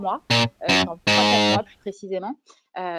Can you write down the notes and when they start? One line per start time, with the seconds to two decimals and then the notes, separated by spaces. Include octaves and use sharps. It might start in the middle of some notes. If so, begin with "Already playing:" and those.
0.31 A#2
0.69 F#2
1.07 G#2